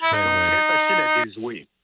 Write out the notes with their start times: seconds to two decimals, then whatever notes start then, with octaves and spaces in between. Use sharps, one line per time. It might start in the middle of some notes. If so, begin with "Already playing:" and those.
0.02 E4
0.13 D#4